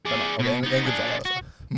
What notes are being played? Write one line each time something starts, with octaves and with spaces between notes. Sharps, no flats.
G#4 D5
B2
B3 D#4
D4 G#4
F#4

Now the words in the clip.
Tai no okei, okay, en, en kyllä sale osaa.